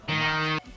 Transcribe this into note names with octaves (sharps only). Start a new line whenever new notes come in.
D#3